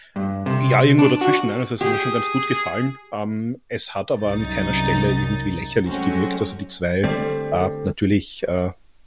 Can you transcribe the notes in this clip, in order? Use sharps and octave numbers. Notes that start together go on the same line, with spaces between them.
G2
C3
D4
F#4
G4 G#4
C2 F#2 D#4 A6
F#3 G#3 A3 C4 C#4 F#4
D3 G3 A3 C4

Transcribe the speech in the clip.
Ja, irgendwo dazwischen. Nein, also es hat mir schon ganz gut gefallen. Ähm, es hat aber an keiner Stelle irgendwie lächerlich gewirkt. Also die zwei äh, natürlich äh,